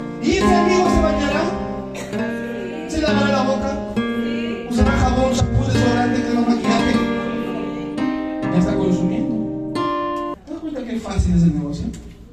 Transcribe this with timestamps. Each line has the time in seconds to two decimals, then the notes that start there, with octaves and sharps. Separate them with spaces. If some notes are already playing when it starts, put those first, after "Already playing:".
Already playing: D3 F3 A#3
0.41 G#3 C4
0.85 G#3 C4
1.30 C3 G3
2.13 G#3
2.19 A#3
3.08 A#2 G3 G#3
3.96 A#3
4.78 G#3
4.85 A#2 G3 A#3
5.75 A#3 D4
6.64 D3 G3 G#3 C4
6.79 A#3 D4
6.94 A#3 D4
7.98 C4 D#4
8.42 C3 D#3 G3
9.75 D4 F4